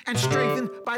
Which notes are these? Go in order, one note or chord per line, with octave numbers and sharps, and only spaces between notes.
B2
C3
D3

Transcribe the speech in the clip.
and strengthened by